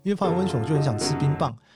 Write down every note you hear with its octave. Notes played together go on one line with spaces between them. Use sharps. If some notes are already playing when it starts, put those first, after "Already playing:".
F#2 C#3 F#3 F4 A4
F4
D#4 F#4
F#2 C#3 F#3